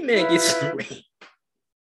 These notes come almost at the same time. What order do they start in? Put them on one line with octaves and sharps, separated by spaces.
E4 F4 B4 E5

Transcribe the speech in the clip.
Man gets in the ring